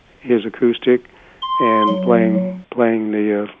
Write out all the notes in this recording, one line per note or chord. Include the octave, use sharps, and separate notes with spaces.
C6
F#3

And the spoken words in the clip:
his acoustic and playing playing the uh,